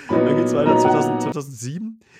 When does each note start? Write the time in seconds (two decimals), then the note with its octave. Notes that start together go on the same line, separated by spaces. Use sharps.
0.09 A#2 F#3 B3 D#4 B5
0.66 A#2 F#3 B3 D#4 A#5
0.85 F#5